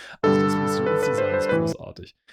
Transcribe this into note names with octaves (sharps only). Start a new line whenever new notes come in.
G2 D3 G3 A4
B4
B4
C5
C5
A2 E3 B4